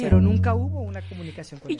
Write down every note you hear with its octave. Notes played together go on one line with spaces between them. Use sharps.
F#2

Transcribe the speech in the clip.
Pero nunca hubo una comunicación con Y él.